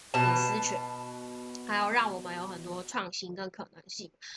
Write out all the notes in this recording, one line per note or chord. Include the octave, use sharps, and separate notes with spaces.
B2 A5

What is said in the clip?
隐私权。还有让我们有很多创新跟可能性，